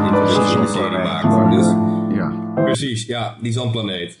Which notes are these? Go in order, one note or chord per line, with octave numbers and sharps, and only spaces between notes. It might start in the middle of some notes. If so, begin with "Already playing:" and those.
Already playing: G#2 G#3 D4
B4 D5
G#4
A2 F3 A3 D4
E3 G#3 C5 E5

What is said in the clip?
introductie in de serie maakt. waar, Dus- ja. Precies, ja, die zandplaneet.